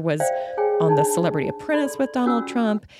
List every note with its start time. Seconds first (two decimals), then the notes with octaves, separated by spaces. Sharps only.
0.20 C5 D5 E5 F5 G5
0.57 G#4 C#5 G5 G#5
0.88 D4 D#4 G#5 A5
1.74 A4 D5 B5 C6
2.26 C#4 F4 F#4 G#5 E6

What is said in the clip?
was on the Celebrity Apprentice with Donald Trump.